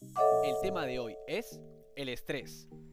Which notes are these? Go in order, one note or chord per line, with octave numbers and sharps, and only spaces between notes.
A4 C#5 D#5 E5 F#5 D6